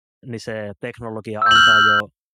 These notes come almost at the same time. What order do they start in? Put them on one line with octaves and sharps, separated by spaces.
E6 G6 F#7 F6